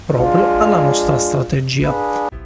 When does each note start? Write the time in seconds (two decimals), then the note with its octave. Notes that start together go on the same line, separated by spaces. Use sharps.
0.11 G#3 D4 F4
1.84 D4 G#4 B4 F5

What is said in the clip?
proprio alla nostra strategia.